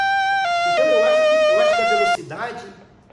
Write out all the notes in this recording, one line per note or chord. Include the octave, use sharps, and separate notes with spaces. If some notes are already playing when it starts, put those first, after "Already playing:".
Already playing: G5
F5
D#5
F5